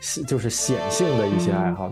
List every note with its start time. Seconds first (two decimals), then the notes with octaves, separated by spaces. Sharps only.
0.59 A3 A4 D5
1.32 F3